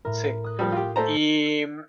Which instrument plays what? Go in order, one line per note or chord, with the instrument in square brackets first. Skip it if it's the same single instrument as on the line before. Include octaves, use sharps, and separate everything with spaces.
[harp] A2 A#4
D#6 F#6
[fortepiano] F3 G3
F4 G4
[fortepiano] A3 C5 A#5 [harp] A5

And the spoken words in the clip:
Sí. Y,